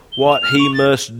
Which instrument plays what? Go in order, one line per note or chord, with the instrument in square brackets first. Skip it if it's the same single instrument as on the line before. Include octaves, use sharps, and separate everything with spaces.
[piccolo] G7
F7
[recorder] F6
C#6
A6